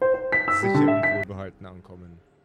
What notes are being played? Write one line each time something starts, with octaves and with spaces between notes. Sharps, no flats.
C5
C5
B6
E6
G3
D3
E5
B6